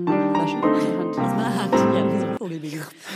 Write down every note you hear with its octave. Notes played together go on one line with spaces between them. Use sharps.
D#3 G3 D4 A5
A#5
D3 A3 C4 D#4 C6
C3 G3 A#3
A2 G3 C4 A#5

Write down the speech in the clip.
Flasche. Aus der Hand. Aus meiner Hand. Ja, wie so ein Vogelbaby.